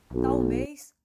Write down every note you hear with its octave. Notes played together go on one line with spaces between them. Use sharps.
B1